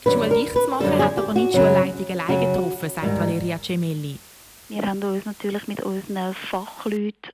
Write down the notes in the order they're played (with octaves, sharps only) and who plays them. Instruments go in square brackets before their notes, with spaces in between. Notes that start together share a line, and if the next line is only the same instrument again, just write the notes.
[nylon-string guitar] F#2 D3 G3 B4
A#4
B4
F#2 D3 G3 A4
G#4
G4
F#4
F#2 C#3 F#3
F#2 C#3 F#3 F#4
G#2 D#3 G3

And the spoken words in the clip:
die Schule dicht zu machen, hat aber nicht die Schulleitung allein getroffen, sagt Valeria Gemelli. Wir haben uns natürlich mit unseren Fachleuten